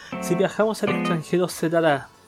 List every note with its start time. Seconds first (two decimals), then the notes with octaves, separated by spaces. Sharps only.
0.12 F#3 A3 C4
0.87 F3 G#3 B3 D5
1.05 D#5